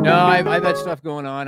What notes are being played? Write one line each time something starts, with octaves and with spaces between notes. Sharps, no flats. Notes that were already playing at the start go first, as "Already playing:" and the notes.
Already playing: D#3 G#3 C#4
F#4
F#4
G#4
C#5